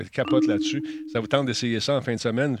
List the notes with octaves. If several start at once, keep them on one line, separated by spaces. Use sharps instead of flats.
D4 D#4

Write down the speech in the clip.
capote là-dessus. Ça vous tente d'essayer ça en fin de semaine?